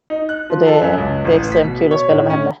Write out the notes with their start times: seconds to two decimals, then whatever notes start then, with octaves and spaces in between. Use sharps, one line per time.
0.10 D#4
0.29 F#6
0.50 F3
0.66 A4
0.81 F#2
0.98 C#2
1.25 A1
1.52 B6
1.64 B2
1.91 C#5
2.10 A2
2.30 C#4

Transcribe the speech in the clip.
så det, det, är extremt kul att spela med henne.